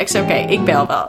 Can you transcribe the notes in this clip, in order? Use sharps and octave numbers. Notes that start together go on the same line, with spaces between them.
F#4
G#2 E3 G#3 C#4 G4
A#2 G3 B3 F#4